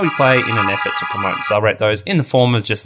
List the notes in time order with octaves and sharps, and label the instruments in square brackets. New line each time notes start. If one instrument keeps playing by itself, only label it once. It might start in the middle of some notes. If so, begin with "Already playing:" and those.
[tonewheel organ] G#5 B5 D6 D#6 F6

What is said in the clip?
we play in an effort to promote and celebrate those in the form of just